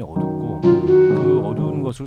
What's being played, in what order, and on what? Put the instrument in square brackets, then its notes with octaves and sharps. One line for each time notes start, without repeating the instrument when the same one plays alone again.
[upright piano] F#2 D#3 F#3
[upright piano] F#2 D#3 F#3 [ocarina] F4
[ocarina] F#4
[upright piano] G#2 D#3 F#3
G#2 D#3 F#3